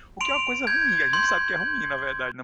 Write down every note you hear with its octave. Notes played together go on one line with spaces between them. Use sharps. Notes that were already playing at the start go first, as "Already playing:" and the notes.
C6 D7 F7
G6 G#6
C6 G6
G6